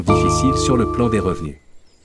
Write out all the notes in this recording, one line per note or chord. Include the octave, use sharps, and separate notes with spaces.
G#1 D#2 D#4 F4 A4 D6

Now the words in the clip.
difficile sur le plan des revenus?